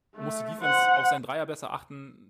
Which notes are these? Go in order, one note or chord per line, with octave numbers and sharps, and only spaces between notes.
A3
C5 F#5